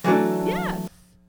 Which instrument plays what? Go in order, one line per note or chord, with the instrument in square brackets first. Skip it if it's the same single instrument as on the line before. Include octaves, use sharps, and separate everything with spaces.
[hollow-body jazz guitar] E3 F#3 A3 D4